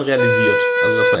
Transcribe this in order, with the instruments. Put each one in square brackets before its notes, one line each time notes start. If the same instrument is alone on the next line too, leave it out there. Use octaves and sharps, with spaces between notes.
[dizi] B4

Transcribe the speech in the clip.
realisiert, also dass man